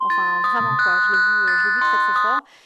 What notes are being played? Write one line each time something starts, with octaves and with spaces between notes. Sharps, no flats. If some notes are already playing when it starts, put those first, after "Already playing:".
Already playing: C6
A6
D#6
F#6
F#6
A6
C6
D#6